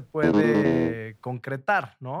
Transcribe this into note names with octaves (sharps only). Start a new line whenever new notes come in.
E2
G#2
A#2
G#2
E2